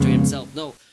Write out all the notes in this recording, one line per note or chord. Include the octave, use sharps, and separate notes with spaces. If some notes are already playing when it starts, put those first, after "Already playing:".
Already playing: F2 C#3 G#3 B3